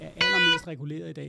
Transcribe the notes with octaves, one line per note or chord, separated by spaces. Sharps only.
B4